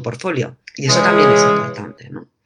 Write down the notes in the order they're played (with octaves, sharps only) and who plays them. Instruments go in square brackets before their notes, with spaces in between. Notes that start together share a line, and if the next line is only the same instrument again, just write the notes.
[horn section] C#3 E3 G#3 C#4 G#4